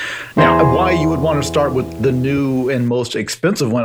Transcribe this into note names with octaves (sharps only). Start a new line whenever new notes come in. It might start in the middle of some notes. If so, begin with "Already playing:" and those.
E2 C5 G#5 A#5